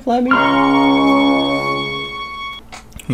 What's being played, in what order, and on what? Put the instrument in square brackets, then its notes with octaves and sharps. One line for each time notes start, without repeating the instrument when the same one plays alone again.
[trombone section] C#2 [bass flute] C#4 [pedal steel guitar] A#5 C6 F6 [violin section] C#6